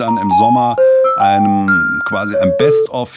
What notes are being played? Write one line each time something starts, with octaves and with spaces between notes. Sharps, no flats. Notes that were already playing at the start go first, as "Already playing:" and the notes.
A#5
G#5
C5
E6
G5
F6
C#5
A4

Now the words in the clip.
dann im Sommer einem quasi ein Best-of